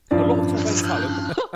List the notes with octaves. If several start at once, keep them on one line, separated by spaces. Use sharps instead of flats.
A1 G2 F3 D5